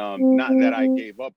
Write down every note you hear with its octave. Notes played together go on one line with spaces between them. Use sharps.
C4
C4
C4